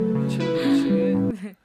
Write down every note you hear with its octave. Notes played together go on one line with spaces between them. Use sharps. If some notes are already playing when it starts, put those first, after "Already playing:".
Already playing: C#3 F#3 A3 A4 B4
C#3
E4 B4
C#4
G3
A2